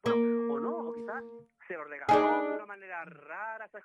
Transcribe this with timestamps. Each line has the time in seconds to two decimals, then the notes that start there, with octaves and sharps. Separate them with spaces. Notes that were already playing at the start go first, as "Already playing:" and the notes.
0.06 A#3
2.09 D4 D#4 G#4